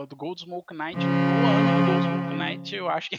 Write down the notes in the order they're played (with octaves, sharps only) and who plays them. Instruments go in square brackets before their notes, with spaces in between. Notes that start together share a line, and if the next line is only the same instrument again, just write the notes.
[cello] C#3 F3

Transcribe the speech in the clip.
A do Gold Smoke Knight, no ano do Gold Smoke Knight, eu acho que a